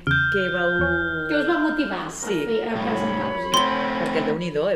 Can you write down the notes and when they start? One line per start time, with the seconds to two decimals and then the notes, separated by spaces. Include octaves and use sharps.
0.07 E2 C#3 F6 G6 D7
0.79 E2 C#5 G#5
2.20 A#4
2.76 A2 G3 C#5 B5
3.54 A3 C4 C6 G7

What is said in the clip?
que vau... Què us va motivar Sí. a, fer, a presentar-vos? Perquè el Déu-n'hi-do, eh?